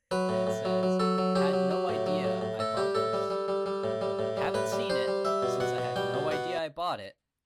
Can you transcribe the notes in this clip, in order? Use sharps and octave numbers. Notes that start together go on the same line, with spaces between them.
F#3 B4
A2
A2
F#3
F#3
F#3 A4
F#3
F#3 G4
F#3
F#3
A2
F#3
A2
A2
A2 A4
G3 G4
A2 A4
G3
G3
G3
G3
A2
G3
A2
G3
A2 B4
G3
G3 C5
G3
G3 E5
B2
B2 F#5
B2
G3 G5
B2
B2 F#5